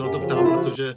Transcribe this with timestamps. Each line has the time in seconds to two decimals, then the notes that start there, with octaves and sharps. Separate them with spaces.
0.02 F#2 G4
0.18 C#3 F3
0.35 F#2 F4
0.45 E4
0.51 C#3 F3 F#4